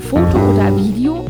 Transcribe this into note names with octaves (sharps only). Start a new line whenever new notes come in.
F2
G2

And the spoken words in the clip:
Foto oder Video